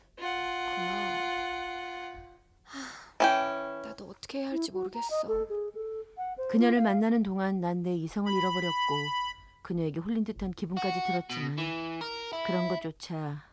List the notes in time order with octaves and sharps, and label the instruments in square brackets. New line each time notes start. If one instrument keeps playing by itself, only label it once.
[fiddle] F4 F#5
[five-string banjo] E3 C#4 G5
[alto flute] E4
F#4
A#5
D#5
A4
G#4
A4
F#5
C5
F4
F5
[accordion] B5
[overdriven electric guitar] F#4
B2
E3
A#4
E4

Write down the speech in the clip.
고마워. 하, 나도 어떻게 해야 할지 모르겠어. 그녀를 만나는 동안 난내 이성을 잃어버렸고 그녀에게 홀린 듯한 기분까지 들었지만 그런 것조차